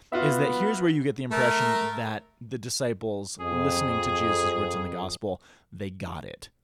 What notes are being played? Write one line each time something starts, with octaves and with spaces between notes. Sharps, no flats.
B3 F4 F#4 E5
A3 A#4
F2 G#4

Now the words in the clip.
is that here's where you get the impression that the disciples listening to Jesus' words on the gospel, they got it.